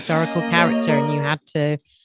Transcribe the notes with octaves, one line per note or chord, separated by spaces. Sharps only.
A#3 C#4 D#5
G4 C#5
G3 A#4 D5